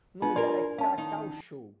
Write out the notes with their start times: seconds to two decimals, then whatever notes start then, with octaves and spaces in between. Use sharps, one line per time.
0.22 B3 D4 F4
0.36 F4 G#4 A#4 D5 C6
0.78 C#4 F5 A5
0.98 D#3 D#4